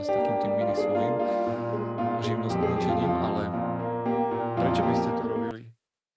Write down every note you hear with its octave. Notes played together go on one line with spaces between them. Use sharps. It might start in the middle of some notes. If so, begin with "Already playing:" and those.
Already playing: D4
G4
A#3
G4
G3
F4
D4
G#4
A#3 F4
G3 F4
A#2
G#3
A#2 F4
G#3
F2 G4
G#4
F2 G4
F4
F2 F4
F2
A#2 F4
A#3
A#3 G4
A#2
F2 F4
F4
A#3 G4
A#3
A#3